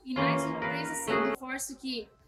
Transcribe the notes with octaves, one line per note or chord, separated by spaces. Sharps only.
E3 A#3 C#4 F4
A#4 B4 F5
A3 C#4 F#4 G#4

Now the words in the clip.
E mais uma vez, assim, eu reforço que